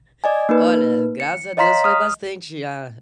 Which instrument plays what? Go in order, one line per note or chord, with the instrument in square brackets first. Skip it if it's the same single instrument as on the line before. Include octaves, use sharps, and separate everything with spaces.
[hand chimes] D5 D#5 G#5
A#3 D#4 B4
C#7
C#5 D#5 F5 A#5 C6 B6
D#6 F6